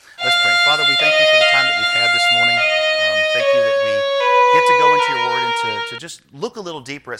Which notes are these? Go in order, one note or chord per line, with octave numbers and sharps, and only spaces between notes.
F5
D#5
F5
F5
D#5
C#5
B4
A#4